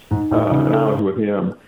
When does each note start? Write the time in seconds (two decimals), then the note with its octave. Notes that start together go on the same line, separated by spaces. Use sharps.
0.11 G#2 D#4
0.31 A2 D#4
0.51 C#3 D#4
0.72 A4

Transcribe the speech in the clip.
Uh, and I was with him.